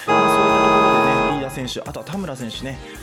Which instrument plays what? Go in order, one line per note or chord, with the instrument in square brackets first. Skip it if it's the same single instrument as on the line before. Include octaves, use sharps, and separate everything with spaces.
[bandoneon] A2 D#3 G#4 D#6